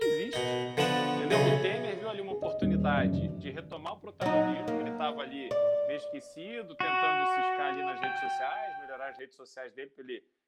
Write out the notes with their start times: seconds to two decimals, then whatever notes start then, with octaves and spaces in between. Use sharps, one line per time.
0.02 A#4
0.33 B2 D#4
0.77 D3 F3 B3 D4 A5
1.31 B1 C#3 E3 D#4 D#5
2.31 G#4
2.42 D#5
2.62 D#1
2.84 D5
2.98 F#2
3.12 F1
4.21 F#3 D#4
4.68 A#3
5.51 D5
6.80 F#4
8.03 G5